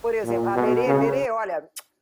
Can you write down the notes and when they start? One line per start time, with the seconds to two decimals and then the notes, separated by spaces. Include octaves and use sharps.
0.24 A#2
0.55 B2
0.86 C#3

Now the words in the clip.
Por exemplo, a Lerê, Lerê, olha,